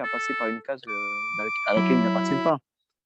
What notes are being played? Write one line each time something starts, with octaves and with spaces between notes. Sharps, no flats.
A4
D6
F#3 E4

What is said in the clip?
à passer par une case euh, à laquelle il n'appartient pas.